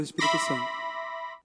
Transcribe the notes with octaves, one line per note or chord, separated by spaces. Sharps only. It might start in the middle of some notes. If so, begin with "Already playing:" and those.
E5 B5 C6 D6 A#6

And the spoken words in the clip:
Espírito Santo.